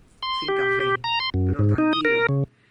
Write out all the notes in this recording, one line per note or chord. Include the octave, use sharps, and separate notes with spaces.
C6
G4
G4
A#5
C6
F#2
G#2
D#4
D#6
A#4
C#3